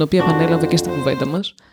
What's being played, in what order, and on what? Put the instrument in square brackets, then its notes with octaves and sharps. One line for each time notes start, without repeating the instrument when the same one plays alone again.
[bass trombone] F2 [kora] D4 F#4 [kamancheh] C5
[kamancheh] C5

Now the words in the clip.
οποία επανέλαβε και στην κουβέντα μας,